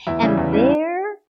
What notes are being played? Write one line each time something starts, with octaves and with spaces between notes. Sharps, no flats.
E2 E4
C#3 E3 G3
E2
C#3 E3 G3